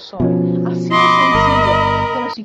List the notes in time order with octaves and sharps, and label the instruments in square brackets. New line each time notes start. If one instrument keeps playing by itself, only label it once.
[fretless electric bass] B2 F3 C#4
[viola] D#5 B5 [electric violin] C6 D6
[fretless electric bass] G1 [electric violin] A#4